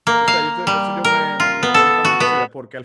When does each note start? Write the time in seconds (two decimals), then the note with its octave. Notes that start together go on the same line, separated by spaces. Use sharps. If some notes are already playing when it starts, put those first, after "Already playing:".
0.07 A#3
0.28 F5
0.67 G3
1.05 A#4
1.40 F4
1.63 B3
1.74 A4
2.05 F#4
2.20 B3